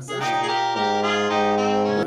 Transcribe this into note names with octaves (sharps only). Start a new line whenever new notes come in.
G#4
A#2 D#4 G4
G#4
G4 A#4
G#2 G4 A#4
A#4
F4 G#4
G#2 D#4 G4
C4
C#4